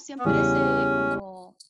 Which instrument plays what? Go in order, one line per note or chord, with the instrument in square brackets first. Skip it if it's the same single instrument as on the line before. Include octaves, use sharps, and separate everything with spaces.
[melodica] B3
[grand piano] E2 C#3 E3 G3 [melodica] C#4